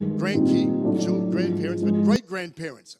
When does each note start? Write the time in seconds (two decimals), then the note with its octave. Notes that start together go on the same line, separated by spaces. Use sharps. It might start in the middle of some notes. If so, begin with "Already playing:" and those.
Already playing: G2 D#3 G#3
0.34 A#2 G3 C4 D#4
0.82 A2 F#3 A3 D4
1.32 G#2 F3 G#3
1.82 G#2 F3 G#3